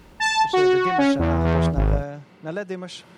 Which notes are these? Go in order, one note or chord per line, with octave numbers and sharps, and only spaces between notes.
A5
F#4
C#4
E2
E2
G#1